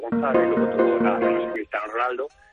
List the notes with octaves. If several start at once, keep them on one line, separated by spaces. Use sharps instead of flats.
A#3
F4 C5 D#5
A#3
F4 C5 D#5
A#3
F4 C5 D#5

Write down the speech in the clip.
González, luego tuvo nada menos que Cristiano Ronaldo,